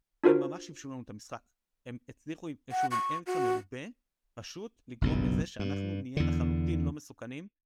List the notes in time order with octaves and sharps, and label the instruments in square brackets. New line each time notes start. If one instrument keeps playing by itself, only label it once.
[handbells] D4 F4 F#4 A#4 C5
[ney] F#5
C#6
F#4
[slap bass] F#1 B1 G2
G2
E2 D3